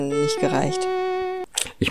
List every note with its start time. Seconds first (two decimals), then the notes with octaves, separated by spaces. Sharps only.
0.11 A4
0.40 F#4
0.69 F#4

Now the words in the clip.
nicht gereicht. Ich